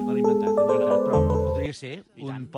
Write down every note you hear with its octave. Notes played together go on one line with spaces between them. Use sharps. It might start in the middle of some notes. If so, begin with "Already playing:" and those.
Already playing: G#3 B3 G#4
A4
A4
D5
A4 C5
B4 D5
E2 D3 G#3 A4 C5
B4
A4